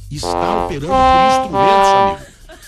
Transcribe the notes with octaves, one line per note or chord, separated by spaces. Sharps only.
F2
C4
G3